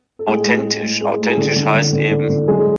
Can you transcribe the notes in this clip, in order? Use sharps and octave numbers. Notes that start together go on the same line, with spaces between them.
A4
A2 G#3 G#4
A2
G#3
A2
G#3
A2
G#4
D3 A3 A4
D3
D3
D3
D3
D3
F#3 G#3 G#4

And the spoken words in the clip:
authentisch. Authentisch heißt eben,